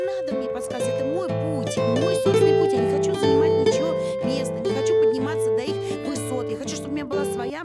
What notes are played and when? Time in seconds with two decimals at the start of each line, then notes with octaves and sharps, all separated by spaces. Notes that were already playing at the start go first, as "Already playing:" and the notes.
Already playing: C5
0.30 D2 D3 A3
0.70 D5
0.79 A2 E3 A3 C5
1.28 A2 E3 A3
1.67 D5
1.76 A2 E3 A3 C5
1.96 D5
2.01 C5
2.25 A2 E3 A3 G4
2.34 A4
2.41 G4
2.74 G2 E3 A3
3.14 G4
3.23 G2 E3 A3 A4
3.66 A4
3.71 G2 E3 A3 C5
4.21 G2 E3 A3
4.65 G4
4.69 A2 A3 A4
5.17 A2 A3
5.67 A2 A3 G4
5.90 D4
6.05 E4
6.14 A2 A3 D4
6.64 G2 E3 A3
7.12 G2 E3 A3 G4